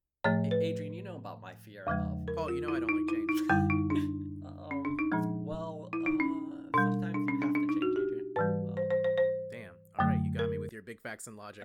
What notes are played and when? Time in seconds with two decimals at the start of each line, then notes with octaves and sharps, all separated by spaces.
0.24 A2 F3 A3 C#5
0.51 B4
1.87 E2 C#3 F3 G#3
2.28 A#4
2.48 F4
2.68 E4
2.89 D#4
3.09 E4
3.29 D#4
3.49 F#2 D3 G3 E4
3.70 D#4
3.90 D4
4.71 C#4
4.85 D4
4.99 D#4
5.12 A#2 F3 G#3
5.93 E4
6.06 D#4
6.20 C#4
6.74 B2 G3 D4
7.14 D4
7.28 C#4
7.42 D4
7.55 D4
7.69 D#4
7.82 F#4
7.96 G4
8.36 G#2 E3 G3 B4
8.77 C5
8.90 C5
9.04 C5
9.18 C5
9.99 F#2 D3 F#3 A3
10.39 A#4